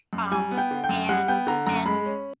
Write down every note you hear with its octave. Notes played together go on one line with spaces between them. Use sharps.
F#2
G3 G#5
B3
G5
D3
G5
F#2
G3 F#5
B3 G5
D3 A#5
F#2 A#5
G#3 B5
C#4